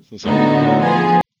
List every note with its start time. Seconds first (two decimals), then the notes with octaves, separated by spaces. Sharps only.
0.23 A2 D3 B3 D#4 F#4
0.79 F3 B3 G#4